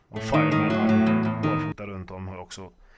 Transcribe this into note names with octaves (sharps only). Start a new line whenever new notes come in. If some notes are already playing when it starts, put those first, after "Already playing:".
A2 A3
D#3
D#3
F#3
F#3
E2
E2
D#3